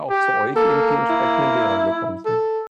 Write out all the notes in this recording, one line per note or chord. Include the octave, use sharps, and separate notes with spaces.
G4
A#3 A4
E4
A4